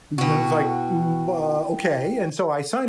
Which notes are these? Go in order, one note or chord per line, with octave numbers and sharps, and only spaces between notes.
B2 E4 F#4 G5